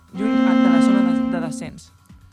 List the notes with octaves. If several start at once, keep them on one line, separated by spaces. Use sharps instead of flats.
A#3 C4